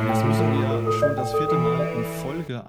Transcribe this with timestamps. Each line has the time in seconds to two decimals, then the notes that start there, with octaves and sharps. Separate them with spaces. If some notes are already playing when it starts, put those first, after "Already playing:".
Already playing: A2
0.09 G5
0.24 F4
0.40 A#4
0.56 F4
0.71 A#4
0.87 A4
1.02 D5
1.18 G5
1.34 A4
1.48 E3 A4
1.65 A4
1.79 D5
1.95 A4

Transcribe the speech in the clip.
und jetzt müssen wir schon das vierte Mal in Folge